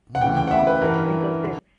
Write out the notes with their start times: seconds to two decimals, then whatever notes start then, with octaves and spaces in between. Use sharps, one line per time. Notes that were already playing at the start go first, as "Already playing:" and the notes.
0.15 F#5
0.21 D2 C#3 E3 G5
0.37 G5
0.47 F#5
0.51 E5
0.67 B4
0.81 G2 E3 A#4
1.44 D3